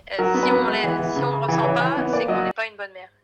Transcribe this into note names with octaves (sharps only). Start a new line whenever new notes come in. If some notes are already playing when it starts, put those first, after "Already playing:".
F#3 A#4
B3
B4
B3
G#3
E3
E3
C#3
C#3
E3
E3 C#5
E3
B3
A#3 D5
F#3 D#5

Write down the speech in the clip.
Euh, si on si on le ressent pas, c'est qu'on n'est pas une bonne mère.